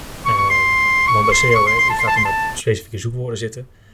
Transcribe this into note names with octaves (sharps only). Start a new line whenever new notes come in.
C#6
C#6
C6
C#6
C#6
C6
C6
C#6
C6
C6
A5
C6
A5
C6
A5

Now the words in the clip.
Ehm, want bij SEO, je gaat inderdaad op specifieke zoekwoorden zitten.